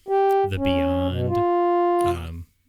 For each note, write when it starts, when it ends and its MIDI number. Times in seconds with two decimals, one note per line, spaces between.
0.08 0.44 67
0.58 1.07 61
1.09 1.26 47
1.29 2.10 65